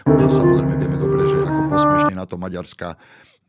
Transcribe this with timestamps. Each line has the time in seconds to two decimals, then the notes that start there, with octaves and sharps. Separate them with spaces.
0.06 D2 C3 D#3 A4
0.18 G4
0.30 G4
0.41 F4
1.00 G4
1.46 D#4
1.69 D4